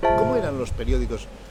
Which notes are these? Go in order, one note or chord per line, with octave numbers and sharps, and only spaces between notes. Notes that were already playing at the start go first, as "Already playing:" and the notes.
F4 G#4 C5 E5 A5